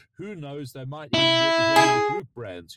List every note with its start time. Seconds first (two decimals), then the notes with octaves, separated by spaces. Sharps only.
1.14 E4
1.76 G#4